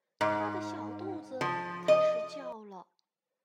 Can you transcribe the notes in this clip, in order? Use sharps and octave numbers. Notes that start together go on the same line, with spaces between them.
G#2
F3
D#5